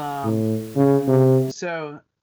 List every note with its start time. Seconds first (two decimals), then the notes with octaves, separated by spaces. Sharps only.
0.24 A2
0.76 C#3
1.08 C3